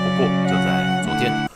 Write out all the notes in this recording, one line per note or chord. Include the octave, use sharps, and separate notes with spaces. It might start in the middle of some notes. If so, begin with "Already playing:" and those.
Already playing: C#3 F#3 C#4 D5
F#5
D3 A3 E4 F#5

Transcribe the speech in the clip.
不过就在昨天，